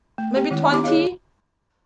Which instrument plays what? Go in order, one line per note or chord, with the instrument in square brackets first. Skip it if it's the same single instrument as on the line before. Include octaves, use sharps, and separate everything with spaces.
[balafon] A3
C4 G4 G5
D#3 G#3 E4 C#5
B3 D4 E4 G4 A#5 D6
G#4 C#5 D#5 F5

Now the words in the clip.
maybe twenty.